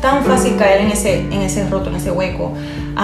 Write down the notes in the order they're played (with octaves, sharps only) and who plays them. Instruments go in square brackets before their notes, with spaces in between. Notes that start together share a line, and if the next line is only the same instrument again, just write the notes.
[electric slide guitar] G3 F#4 A4 B4